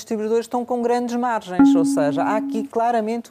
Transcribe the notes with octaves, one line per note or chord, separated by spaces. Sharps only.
C#4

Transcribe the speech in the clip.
distribuidores estão com grandes margens, ou seja, há aqui claramente